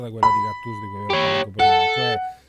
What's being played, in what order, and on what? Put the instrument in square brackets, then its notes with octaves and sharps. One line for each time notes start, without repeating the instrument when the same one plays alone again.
[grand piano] B5
[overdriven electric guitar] G4 C#5
[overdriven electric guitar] A4 [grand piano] F#5